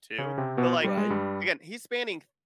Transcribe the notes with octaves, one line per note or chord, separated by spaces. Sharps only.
C#3 C#4
C3 C4
B2 B3
G3
G#3
G2 G3